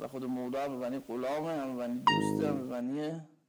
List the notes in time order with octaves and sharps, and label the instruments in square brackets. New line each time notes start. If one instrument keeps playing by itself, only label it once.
[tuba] G#1 [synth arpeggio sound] A#5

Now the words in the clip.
و خود مولا به معنی غلامه هم به معنی دوسته هم به